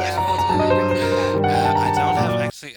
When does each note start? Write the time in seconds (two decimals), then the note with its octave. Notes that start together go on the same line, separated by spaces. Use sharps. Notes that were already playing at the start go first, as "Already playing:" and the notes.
Already playing: F#2 F#3 D5 F#5
0.17 A#5
0.28 A#5
0.38 A#5
0.49 G2 F#3 A5
0.59 D#5
0.70 C5
0.91 C5
1.02 A#4
1.12 C5
1.22 C5
1.33 G2 D#3 G3
1.44 F#5
1.54 G5
1.65 A5
1.75 A#5
1.86 A5
1.97 F#5
2.07 F#5
2.17 A#2 F#3 D5
2.28 D5